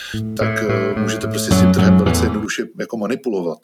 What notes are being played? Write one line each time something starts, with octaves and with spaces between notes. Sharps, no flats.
A2
A2
A2
A2
A2
F#2 A2 F#3
F#2 A2 F#3
E2 A2 E3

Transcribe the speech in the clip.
tak eh, můžete prostě s tím trhem velice jednoduše jako manipulovat.